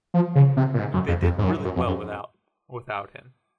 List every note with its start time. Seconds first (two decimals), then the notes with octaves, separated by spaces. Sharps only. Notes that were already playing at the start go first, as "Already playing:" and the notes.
0.14 F3
0.35 C#3
0.57 C3
0.74 A#2
0.79 G#2
0.94 F#2
1.08 F2
1.22 F2
1.38 G#2
1.44 F#2
1.65 F#2
1.76 F2
1.87 F#2